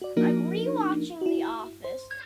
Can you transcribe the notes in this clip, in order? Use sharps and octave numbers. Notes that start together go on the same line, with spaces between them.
F#4 D5
F3 A#3 D4 D#4 F#4 A#4
E4 F#4
C5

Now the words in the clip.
I'm rewatching The Office,